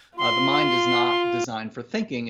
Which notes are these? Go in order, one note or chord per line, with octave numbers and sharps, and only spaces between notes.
F4 C6